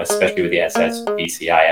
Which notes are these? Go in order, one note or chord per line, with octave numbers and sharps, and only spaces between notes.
G#3
A#3
G#3